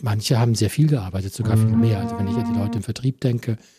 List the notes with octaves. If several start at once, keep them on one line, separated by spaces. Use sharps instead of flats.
A2
A#3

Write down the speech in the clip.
Manche haben sehr viel gearbeitet, sogar viel mehr. Also wenn ich an die Leute im Vertrieb denke,